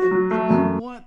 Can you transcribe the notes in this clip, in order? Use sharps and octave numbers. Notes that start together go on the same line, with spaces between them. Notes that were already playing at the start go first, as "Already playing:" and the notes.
Already playing: F#4
F#3
A3
F#2